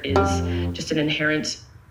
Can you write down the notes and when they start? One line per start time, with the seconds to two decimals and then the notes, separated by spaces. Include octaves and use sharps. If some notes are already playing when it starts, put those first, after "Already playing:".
0.09 F#2
0.16 F2 G3
0.30 F2